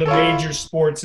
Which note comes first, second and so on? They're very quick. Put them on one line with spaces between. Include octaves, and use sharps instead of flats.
A4 C#5 F4 E4